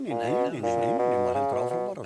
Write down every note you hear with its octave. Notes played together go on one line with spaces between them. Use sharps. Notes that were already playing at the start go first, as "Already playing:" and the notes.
A#2
B2
A#2
B2
C#3
B2
B2